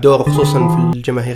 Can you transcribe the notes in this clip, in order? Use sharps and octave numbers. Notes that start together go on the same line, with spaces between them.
C4
D3
G#4 B4
D3
E3 F3